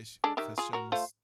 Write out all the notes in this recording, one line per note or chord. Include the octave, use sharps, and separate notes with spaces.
G#3 D4 A4
D#3 G4 E5
F4 G#4
F#4 A#4
A3 F4 C5